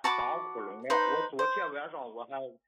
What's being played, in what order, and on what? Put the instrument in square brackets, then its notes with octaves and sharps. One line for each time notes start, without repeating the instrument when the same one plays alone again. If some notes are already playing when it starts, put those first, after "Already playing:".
[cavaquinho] F#4 A5 B5 D6
D#4 B4 C5
C5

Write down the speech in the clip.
当窟窿了。我昨天晚上我还